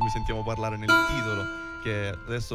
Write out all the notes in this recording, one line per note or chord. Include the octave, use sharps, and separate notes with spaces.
A5
E4 F6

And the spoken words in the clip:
cui sentiamo parlare nel titolo, che adesso